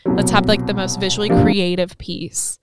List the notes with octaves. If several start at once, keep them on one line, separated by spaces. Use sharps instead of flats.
C2 B2 F#3
C3 F3 A#3 D4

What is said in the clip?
let's have like the most visually creative piece.